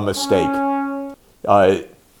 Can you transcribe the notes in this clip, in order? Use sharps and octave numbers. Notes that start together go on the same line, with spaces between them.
C#4